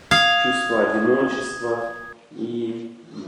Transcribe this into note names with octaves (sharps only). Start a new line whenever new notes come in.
F5 D#6 G#6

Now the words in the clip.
чувство одиночества и